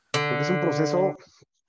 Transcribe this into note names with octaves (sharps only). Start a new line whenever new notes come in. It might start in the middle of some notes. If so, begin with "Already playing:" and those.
D3